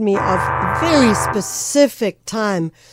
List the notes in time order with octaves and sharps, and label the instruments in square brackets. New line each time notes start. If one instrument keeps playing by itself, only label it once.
[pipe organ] E2 A2 C3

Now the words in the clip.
me of a very specific time,